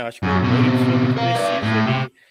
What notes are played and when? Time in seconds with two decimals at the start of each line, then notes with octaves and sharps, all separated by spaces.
0.23 F#2
0.43 B2 C4
1.17 A#4 F5
1.36 B4 D5
1.63 A2
1.86 C3